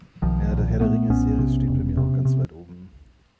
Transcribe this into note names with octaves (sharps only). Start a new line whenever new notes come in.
B1 D#3 F3
A#2
A#2 A3 B3
B1 B3 C#4
C3
E1
C3
C3